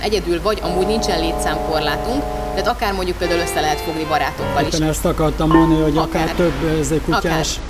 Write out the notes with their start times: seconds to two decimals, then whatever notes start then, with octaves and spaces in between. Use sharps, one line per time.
0.61 D3 G#3
3.19 F4 G4 A4 F5 G5
3.61 A4 F5 G5
4.04 C5
4.37 G2 C#3 G3 A#4 C#5 B5
5.51 E4 C6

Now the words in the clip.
egyedül, vagy amúgy nincsen létszámkorlátunk, tehát akár mondjuk például össze lehet fogni barátokkal Éppen is. ezt akartam mondani, hogy akár, akár több ez egy kutyás.